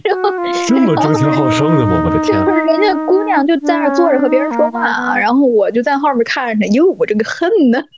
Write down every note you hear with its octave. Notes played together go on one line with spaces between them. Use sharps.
F#4
F4
E4
D#4
D4
C#4
D4
D#4
A#3
A#3
B3